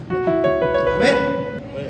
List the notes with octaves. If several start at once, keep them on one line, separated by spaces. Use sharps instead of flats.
F#4
E4
C#5
B4
C#5
B4
B4
B4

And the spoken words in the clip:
Amén.